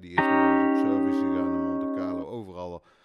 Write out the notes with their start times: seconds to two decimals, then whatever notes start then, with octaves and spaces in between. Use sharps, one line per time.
0.18 C#4 D#4 G4 A#5